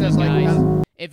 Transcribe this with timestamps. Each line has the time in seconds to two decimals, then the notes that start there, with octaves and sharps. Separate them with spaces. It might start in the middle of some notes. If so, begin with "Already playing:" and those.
Already playing: G#1 D#3
0.12 G#2
0.34 F#3
0.56 G#1